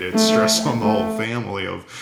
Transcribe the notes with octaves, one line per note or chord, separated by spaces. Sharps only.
A3
A3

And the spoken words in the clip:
It's stress on the whole family of